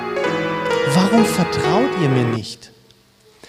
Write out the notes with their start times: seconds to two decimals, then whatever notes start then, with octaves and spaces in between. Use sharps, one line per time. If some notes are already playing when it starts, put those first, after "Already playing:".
Already playing: A#1 A#2 F#4 G#4
0.16 C#5
0.24 G#1 G#2 E3 B4
0.65 B4
0.71 A#4
1.13 A#4
1.17 E2 D#3 G#4
1.64 F#4
2.11 G#1 D#3